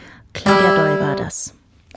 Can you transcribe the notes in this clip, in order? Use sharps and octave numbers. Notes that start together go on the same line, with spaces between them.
G3 E4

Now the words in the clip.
Claudia Doll war das.